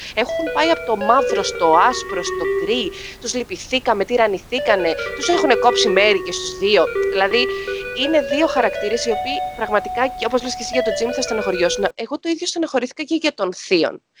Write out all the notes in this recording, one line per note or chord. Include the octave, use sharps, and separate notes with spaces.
E5
B4
A#4
C#5
B4
G4
A#4
A#4
G4
F#4
G4
F#4
G4
D5
C#5
B4
A#4
G4
A#4
G4
B4
G4
F#4
B4
A#4
G4
G4
G4
B4
B4
C#5
D5
C#5
B4
E5
D5
F#5
F#5
E5
D5
B4
A#4
B4
B4